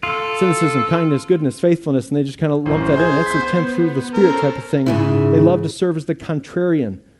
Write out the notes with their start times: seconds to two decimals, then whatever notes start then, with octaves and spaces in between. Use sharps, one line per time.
0.03 F4 A4
2.66 A1 F#2 C5
2.96 G#4 G6 G#6
3.26 B3 G6 B6
4.13 C#4 A4 A#4 C5
4.86 G#2 C#3 E4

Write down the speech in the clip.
cynicism, kindness, goodness, faithfulness, and they just kind of lump that in. It's the tenth fruit of the Spirit type of thing. And they love to serve as the contrarian